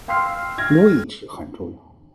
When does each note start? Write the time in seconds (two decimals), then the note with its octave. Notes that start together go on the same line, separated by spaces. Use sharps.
0.08 F5 G5 C6 E6 F6 C7
0.58 F6 G#6 A#6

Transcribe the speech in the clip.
位置很重要。